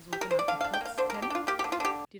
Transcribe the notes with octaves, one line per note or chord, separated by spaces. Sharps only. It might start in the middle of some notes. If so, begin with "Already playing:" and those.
G4
A#4
C5
D5
D3 F5
F5
D4
G5
A#3 F5
D3 C5
A#4
D3
G4
D4 F4
A#3 G4
G4
D3
F4
D3 G4